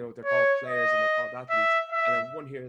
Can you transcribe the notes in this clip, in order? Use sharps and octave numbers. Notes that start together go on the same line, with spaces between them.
C#5
D#5
E5
E5